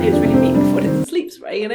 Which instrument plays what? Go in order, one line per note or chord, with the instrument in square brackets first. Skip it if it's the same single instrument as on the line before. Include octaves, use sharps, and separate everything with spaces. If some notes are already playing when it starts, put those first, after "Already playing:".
Already playing: [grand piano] F2 D#3
D4
C3
C4
G3 D4
D#3 C4